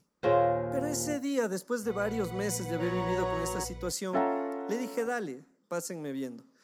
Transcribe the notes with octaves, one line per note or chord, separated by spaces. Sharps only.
D#2 A#2 F4 G#4 C5 C#5
A#1 B4 F#5
F#3 C#5 A#5
C#4 F4 A4 E5 F#5 A#5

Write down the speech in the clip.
Pero ese día, después de varios meses de haber vivido con esta situación, le dije, dale, pásenme viendo.